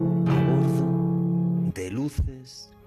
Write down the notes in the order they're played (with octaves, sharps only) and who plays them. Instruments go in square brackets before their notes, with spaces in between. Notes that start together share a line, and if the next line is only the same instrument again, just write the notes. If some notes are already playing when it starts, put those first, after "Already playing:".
Already playing: [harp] C#3 F3 A3 E4
C#3 F3 A3 E4 G4